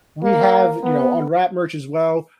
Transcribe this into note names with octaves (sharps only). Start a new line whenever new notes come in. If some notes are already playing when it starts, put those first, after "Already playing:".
A#3
B3